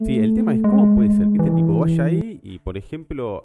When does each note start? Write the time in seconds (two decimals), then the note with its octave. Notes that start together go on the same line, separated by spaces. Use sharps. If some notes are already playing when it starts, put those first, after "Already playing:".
Already playing: A3
0.64 G#3
1.39 E3